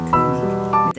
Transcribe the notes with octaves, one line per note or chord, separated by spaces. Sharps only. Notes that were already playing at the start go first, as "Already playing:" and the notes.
Already playing: E2
B2 B5 E6
G3
A5 D6